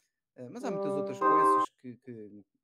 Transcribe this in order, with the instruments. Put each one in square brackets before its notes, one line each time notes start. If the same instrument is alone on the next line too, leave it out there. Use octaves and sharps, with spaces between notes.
[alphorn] G3
[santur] D#4 C5 [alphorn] G4